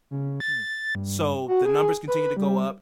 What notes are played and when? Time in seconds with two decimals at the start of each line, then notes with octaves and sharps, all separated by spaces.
0.11 C#3
0.40 A6
0.95 G2
1.48 F#4
1.65 G#4
2.08 B4
2.37 G3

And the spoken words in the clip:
So the numbers continue to go up.